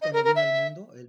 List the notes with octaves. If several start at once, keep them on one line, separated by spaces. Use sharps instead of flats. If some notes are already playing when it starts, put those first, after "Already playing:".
D#5
A#4
A#4
E5